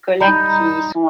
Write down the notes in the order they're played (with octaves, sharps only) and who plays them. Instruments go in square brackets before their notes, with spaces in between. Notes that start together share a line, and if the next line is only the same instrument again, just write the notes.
[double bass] G3 D#4 [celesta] A#5 B5 G6